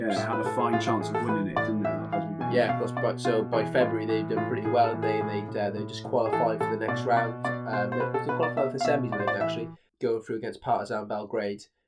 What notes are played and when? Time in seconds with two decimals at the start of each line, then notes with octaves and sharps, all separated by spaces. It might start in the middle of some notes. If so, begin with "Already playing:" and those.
0.10 F5
0.16 A2 E5
0.33 B4
0.44 A2 A4
0.59 G#4
0.73 A2 F4
0.87 F4
1.00 E3 G#4
1.14 A4
1.28 E3 B4
1.56 A2 D5
1.85 E3 E5
2.12 E3 F5
2.41 B2 G#5
2.69 B2 F5
2.97 B2 D5
3.25 B2 F4
3.53 E3 G#4
3.80 A2 F4
4.09 E3
4.36 A2 F4
4.65 A2 G#4
4.84 A4
4.93 E3
5.02 G#4
5.21 A2
5.48 A2
5.77 A2
6.04 A2
6.26 G#4
6.33 E3 A4
6.60 A2 A4
6.88 B2 D5
7.17 B2 D5
7.45 B2 D5
7.72 B2 C5
7.92 C5
8.00 B2 B4
8.14 A4
8.29 B2 B4
8.43 D5
8.57 B2 E5
8.81 F5
8.84 B2 E5
9.12 A2 D5
9.20 C5
9.27 D5
9.40 E3 E5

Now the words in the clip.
yeah, had a fine chance of winning it, didn't it? That Busby Babes. Yeah, of course. But so by February they've done pretty well, and they and they uh, they just qualified for the next round. Um, it was qualify for semis, I think, actually going through against Partizan Belgrade.